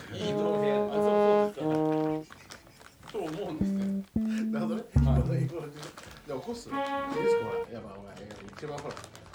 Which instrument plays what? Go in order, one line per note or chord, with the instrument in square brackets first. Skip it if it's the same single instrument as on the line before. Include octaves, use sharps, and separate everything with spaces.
[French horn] G#3
G#3
D#3
[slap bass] G3
A3
C#2 C#3 A#3 B3
C3 E3
[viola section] C#4
A#4